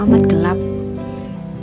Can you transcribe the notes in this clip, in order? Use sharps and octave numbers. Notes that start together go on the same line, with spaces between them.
G1 G3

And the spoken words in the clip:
amat gelap.